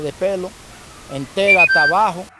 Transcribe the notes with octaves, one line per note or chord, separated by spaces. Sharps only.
D7
D#7
G6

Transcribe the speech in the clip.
de pelo, entera hasta abajo.